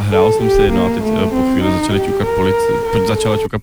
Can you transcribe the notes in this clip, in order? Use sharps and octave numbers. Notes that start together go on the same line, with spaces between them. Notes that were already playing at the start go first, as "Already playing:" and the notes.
A4
G4
A#3
A3
C4
D#4
G4
A#4
A#4
A4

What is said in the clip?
hrál jsem si jedno a teď uh, po chvíli začali čukat polici, začala čukat